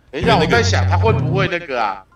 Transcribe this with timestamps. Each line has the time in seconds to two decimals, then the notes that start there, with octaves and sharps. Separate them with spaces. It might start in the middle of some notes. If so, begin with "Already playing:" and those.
0.22 E1 F3
0.56 F#2
1.08 D2 B2 D#3 C4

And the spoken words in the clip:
等一下，我在想他会不会那个啊？